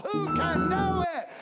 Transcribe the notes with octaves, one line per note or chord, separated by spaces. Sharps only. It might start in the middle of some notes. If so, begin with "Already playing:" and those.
D#3
E6
E2
F#6
F#3 E6
E1